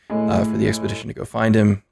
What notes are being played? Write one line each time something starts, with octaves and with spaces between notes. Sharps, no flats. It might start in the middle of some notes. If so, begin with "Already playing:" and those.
A2 G#3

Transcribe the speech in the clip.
uh, for the expedition to go find him.